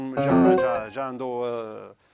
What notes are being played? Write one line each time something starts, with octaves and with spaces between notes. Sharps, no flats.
C#3
F2
F#3
C5
G#5